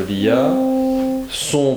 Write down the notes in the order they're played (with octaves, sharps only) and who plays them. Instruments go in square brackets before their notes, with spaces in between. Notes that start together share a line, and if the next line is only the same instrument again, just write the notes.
[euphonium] C4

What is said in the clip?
l'IA, son